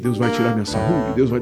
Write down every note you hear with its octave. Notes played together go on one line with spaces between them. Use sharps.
A#3
A2